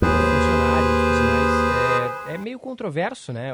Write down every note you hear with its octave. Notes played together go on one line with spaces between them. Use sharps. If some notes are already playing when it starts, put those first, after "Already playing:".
D#2 G#4 B4 C5